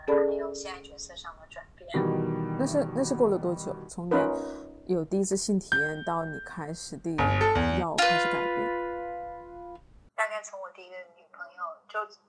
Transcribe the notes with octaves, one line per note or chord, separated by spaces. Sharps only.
C#4 G#4 A4 D5 A5 B5
B2 D#3 E3 G3
C#4 D#4 F4 A#4 B4
G6
G1
A4
E2
F4 B4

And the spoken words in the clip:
还有现在角色上的转变。那是那是过了多久？从你有第一次性体验到你开始第要开始改变？大概从我第一个女朋友就